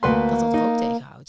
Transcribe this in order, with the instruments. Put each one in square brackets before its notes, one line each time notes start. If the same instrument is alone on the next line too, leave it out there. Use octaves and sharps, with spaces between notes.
[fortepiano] D2 B4 C6 [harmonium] A#3
[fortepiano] D#4